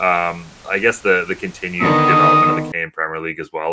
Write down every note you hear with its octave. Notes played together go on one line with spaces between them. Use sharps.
D3 D#3 B3 D#6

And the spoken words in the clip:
Um, I guess the the continued development of the Canadian Premier League as well.